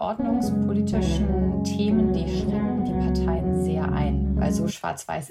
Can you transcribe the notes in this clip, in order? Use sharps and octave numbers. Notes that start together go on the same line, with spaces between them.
C#4
B3
F#2 C#3 G#3
C#2 B2 F#3
E3
F#3
F#2 C#3 G#3
C#2 B2 F#3
F#3
E3
F#3
F#2 C#3 G#3
F#3
G#3
B3
B3
C#2 B2 F#3
E2 C#3 F#3
C#2 C#3
F#2 C#3 G#3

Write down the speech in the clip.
ordnungspolitischen Themen, die schränken die Parteien sehr ein, mhm. weil so schwarz-weiß